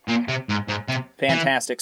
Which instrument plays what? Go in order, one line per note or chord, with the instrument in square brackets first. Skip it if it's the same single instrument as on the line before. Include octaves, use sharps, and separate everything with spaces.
[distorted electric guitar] A#2
C3
G#2
G#2
C3
E3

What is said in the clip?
Fantastic.